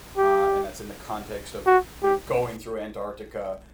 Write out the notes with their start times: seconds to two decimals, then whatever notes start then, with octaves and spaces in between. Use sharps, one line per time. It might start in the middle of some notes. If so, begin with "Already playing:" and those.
0.17 G4
1.66 F#4
2.03 G4